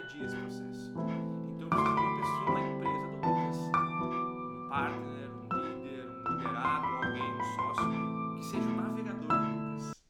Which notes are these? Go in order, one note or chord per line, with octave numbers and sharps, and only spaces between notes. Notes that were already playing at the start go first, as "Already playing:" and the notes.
Already playing: F#6
B2 G3 B3 D4
E3 A3 C4 E4
D3 F#3 A3 E4 D6
C6
D6
B5
B5
D3 G3 C4 E4 B5
B5
E3 B3 D4 A5
D6
F#3 B3 E4
A2 F#3 B3 E4
F#3 C4 E4 E6
C3 E3 B3 D4 E6
D6
C6
B5
A2 F#3 B3 D4 G6
C6
B5
C6
C3 E3 A3 D6
B2 A3 E4
D3 A3 E4 E6